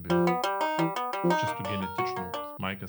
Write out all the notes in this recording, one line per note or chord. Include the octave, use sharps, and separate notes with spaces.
F3 G3
B3
G3
D#4
E3 G3
B3
G3
F3
D#4
A#3
D4
A#4
F#4
A#3
D4